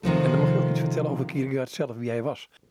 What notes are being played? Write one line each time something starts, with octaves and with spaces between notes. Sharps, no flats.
C3 D#3 F3 A3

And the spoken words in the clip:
en dan mag je ook iets vertellen over Kierkegaard zelf, wie hij was.